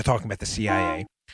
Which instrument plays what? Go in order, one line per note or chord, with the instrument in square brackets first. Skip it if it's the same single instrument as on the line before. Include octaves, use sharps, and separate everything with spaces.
[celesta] D#4 G5 [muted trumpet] F4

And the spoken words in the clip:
talking about the CIA,